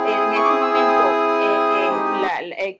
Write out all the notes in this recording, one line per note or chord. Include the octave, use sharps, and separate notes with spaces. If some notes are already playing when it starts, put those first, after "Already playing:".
Already playing: C4 E4 G#4
D#6
C#6
D6
D#6
E6
E6
D#6
G#3 C4 D#4 G4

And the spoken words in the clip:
en ese momento, eh, el